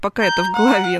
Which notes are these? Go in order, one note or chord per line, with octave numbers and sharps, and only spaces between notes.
A#5 G6
F#5